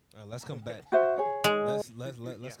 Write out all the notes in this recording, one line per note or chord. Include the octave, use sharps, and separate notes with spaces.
F#4 C5 E5
G#4 C#5
G#3